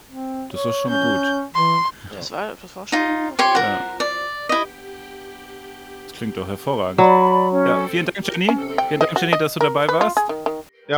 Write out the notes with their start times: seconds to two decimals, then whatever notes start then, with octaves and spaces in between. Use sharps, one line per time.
0.11 C4
0.52 C#5
0.89 C#4 G6
1.55 E3 C6
2.92 D#4 F4
3.39 G4 C#5 C6
3.55 A#4 F#5
4.00 D5
4.49 E4 D#5
6.98 F#3 D5 B5
7.51 C#4
8.49 C#4
8.78 G5
9.01 D#5
9.16 F#4
9.33 D#5
9.61 A#4
9.89 B4
10.01 F4
10.17 G#4
10.29 D#3
10.46 D#3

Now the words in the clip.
Das ist schon gut. Das, ja. das, war, das war schon, war schon gut. Ja. Das klingt doch hervorragend. Ja, vielen Dank, Jenny. Vielen Dank, Jenny, dass du dabei warst. Ja,